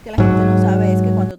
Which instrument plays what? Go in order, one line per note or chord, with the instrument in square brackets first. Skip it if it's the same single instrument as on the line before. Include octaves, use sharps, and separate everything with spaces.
[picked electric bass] G#2 F#3